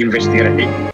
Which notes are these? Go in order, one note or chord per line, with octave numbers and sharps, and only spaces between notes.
G2 D3 G3 G#3 F4
C4 D4 G#4 C#5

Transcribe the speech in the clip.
investire lì